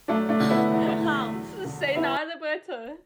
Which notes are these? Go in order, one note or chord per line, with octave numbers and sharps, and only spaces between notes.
F#3 A3 D4
A3 D4
D3
B3 E4
E2
E2
F#3
D3
B3 E4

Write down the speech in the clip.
问号 是谁拿的 plate？